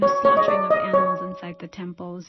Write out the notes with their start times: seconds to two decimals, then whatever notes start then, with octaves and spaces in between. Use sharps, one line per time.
0.02 C#5
0.25 C#5
0.37 D#5
0.48 D5
0.71 D#5
0.94 C#5